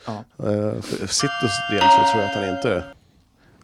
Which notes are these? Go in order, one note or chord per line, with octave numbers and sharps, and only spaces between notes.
F5 D6 G6
C#4 C#5 A#5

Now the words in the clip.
Ja. För Citys del så tror jag att han inte...